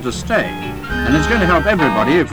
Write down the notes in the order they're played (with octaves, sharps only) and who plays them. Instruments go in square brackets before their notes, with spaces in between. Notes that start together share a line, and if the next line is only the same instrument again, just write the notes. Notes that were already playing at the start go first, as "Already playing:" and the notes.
[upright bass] F3
[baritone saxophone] G2 [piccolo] G#5
[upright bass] C#2 B3 [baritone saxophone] G#3 [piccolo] G6
[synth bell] E6
[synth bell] F#3 C4 [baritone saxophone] D#4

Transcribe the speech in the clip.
to stay, and it's going to help everybody if